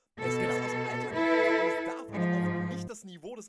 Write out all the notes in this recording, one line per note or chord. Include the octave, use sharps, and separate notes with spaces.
B2 A4
E4 A4 B4
G#2 F3